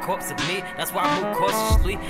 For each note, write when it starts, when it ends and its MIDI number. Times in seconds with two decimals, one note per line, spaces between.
1.03 1.15 62
1.22 1.33 56
1.35 1.51 71
1.52 1.74 57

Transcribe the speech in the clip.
corpse of me. That's why I move cautiously.